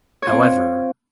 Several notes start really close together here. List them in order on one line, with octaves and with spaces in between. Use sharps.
C#5 F4 C4